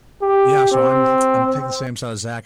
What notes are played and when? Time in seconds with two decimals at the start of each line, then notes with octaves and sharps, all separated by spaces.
0.22 G4
0.72 C4